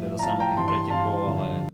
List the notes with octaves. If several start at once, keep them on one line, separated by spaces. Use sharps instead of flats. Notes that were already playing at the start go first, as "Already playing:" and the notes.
Already playing: A2 F3 E5
A#5
A2 F3 F5 A5
G5 A#5
G2 E3 A5 C6
A5 C6
G2 E3 F5 A5
G2 D3 F3